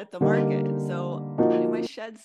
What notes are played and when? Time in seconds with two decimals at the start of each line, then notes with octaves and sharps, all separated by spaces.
0.21 D3 G3 A#3 D#4
1.38 F3 A#3 D#4 F#4